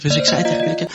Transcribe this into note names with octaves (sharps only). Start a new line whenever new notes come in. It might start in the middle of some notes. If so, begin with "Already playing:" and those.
A#3 D5
C5
A#3 D#5
F5
F4 D#5
D5
F4 D#5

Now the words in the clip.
Dus ik zei tegen